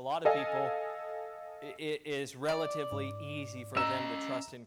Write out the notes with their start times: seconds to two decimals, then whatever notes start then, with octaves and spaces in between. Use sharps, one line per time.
0.25 A4 D#5 F5 G#5
2.49 D5
2.92 G#2
3.76 C#4 D#5 A#5 E6 E7